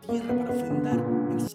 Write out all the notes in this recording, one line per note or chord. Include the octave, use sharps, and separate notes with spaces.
A#3
B3
B3
D3
A#2